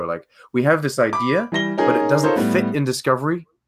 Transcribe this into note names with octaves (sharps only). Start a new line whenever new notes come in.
B5 D6
E3 G3 A#6 G7
C#4 D#4 G#4 A#4
D#4 F4 A4 A#4 C5 C#5
A2 G3 B3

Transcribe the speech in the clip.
Like we have this idea, but it doesn't fit in Discovery,